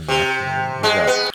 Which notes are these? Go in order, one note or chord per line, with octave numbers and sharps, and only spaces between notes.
C3
G#3
B3